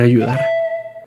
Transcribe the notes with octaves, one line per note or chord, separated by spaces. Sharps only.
F5
A5
E5